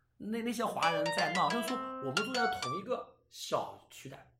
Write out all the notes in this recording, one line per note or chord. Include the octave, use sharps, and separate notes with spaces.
D5
A#5
F4
B5
E4
C4
F6
F#5
D6